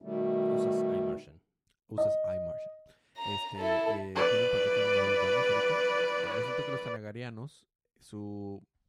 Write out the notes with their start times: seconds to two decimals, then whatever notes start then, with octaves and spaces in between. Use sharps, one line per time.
0.02 B2 D#3 G3 A3
1.98 D#5
3.17 A#5
3.57 E4 A4
4.15 B4 D5